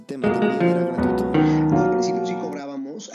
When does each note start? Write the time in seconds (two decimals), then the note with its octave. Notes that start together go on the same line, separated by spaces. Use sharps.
0.24 B2 G#3 A#3 F4
0.42 G#3
0.60 F3
0.98 C#2 B2 F#3 B3
1.34 D#3
1.71 B2 F#3 A#3 F4